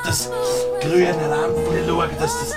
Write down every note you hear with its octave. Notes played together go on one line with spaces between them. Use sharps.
B2
A2 D#3 C#4 A#5